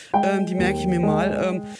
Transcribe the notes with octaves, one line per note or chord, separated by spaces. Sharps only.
G#3 G5
D#2
G#3